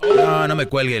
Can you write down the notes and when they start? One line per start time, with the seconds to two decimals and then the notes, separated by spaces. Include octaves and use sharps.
0.03 G#4
0.10 G4
0.18 F5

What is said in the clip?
No, no me cuelgue.